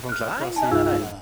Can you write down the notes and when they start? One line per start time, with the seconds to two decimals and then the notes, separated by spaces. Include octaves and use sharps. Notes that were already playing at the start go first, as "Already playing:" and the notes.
0.09 F6 F#6
0.56 G#5 A5
0.71 C2 G2 D#4 F4 G#4 E6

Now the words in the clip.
von Gladbach Nein, sieht. nein, nein, nein.